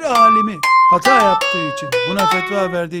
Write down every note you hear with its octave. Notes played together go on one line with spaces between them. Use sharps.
D6
C6
G4
A4
C#5
B4
A4
F#4